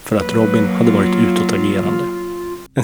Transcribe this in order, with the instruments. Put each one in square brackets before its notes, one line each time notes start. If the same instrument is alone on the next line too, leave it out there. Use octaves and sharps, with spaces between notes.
[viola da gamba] F#3 A#3 [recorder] B4
[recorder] F4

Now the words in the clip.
för att Robin hade varit utåtagerande. En